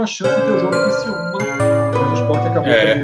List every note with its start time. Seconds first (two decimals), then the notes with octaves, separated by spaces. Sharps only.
0.24 D3 C#4 C5
0.72 D2 D4 B4 C5 F6
1.40 C#3 C7
1.60 A2 D5
1.93 B3 B4
2.34 F#4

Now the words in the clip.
a chance de ter o jogo do Criciúma, mas o esporte acabou. É,